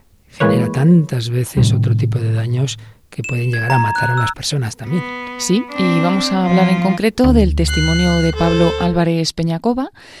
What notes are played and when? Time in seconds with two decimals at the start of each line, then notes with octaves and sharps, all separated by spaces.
0.40 E3 G#3 A#3 B4 C#5
1.57 A2 C3 D#3 G3
3.24 E7
3.53 G#6
3.70 A#5
3.96 F#6
4.18 E6
4.87 B3
5.71 C4 D4
6.44 F3 F4
7.24 D2
7.68 F#6 C7
8.35 A4 C5